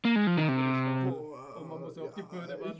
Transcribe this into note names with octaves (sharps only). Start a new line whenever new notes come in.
A#3
G#3
F3
D#3
C3